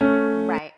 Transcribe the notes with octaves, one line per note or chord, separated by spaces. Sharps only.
A3 C#4